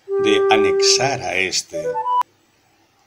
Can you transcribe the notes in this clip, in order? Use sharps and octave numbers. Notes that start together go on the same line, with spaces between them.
G4
D5
B4
A5
B5